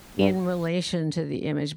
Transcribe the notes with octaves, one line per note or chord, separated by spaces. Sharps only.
G2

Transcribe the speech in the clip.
in relation to the image.